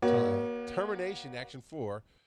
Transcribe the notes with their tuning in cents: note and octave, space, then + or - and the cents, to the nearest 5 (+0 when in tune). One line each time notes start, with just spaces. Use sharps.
A#3 +40 F#4 +25 C#5 +25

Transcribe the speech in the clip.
Totally. Uh, termination action four